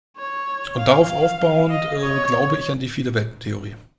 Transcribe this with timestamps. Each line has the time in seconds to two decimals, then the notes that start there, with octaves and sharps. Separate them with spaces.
0.17 C#5
0.78 F5
1.08 F5
1.70 D#5
2.00 C#5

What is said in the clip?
Und darauf aufbauend äh, glaube ich an die viele Weltentheorie.